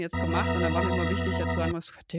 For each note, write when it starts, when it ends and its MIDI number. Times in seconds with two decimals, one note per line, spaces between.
0.13 1.71 41
0.13 1.71 59
0.13 1.71 76
0.13 1.71 82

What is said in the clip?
jetzt gemacht? Und dann war mir immer wichtig, ja zu sagen, das könnte